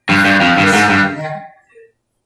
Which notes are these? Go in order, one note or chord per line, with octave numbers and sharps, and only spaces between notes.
G2
G2
F2
G2
G#2
G2